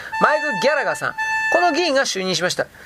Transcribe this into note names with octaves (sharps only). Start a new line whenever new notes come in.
A5
A5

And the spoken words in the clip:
マイク・ギャラガーさん。この議員が就任しました。